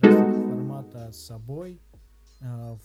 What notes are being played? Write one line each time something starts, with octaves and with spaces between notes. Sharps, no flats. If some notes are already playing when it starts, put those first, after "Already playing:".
G3 G#3 B3 D#4 F#4 A4